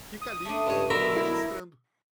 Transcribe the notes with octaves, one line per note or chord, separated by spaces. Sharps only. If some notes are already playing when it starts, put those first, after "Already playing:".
D#6
A3 D4
C#2 G2 C#5
B1 D3 A#4 E5 B5
E4